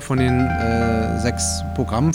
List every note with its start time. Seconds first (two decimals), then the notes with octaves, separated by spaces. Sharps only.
0.17 E2 F5
0.28 G5
0.39 F5
0.46 E2 G5
0.60 F5
0.71 G3 G5
0.81 D5 F5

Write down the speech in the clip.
von den äh, sechs Programmen